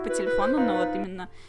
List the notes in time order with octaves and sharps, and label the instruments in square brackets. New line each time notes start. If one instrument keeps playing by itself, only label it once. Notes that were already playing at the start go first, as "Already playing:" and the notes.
Already playing: [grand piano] E4 F#4
[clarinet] B4
B4
C5
[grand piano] D#4 F4 [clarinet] B4
[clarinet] B4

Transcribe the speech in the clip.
по телефону, но вот именно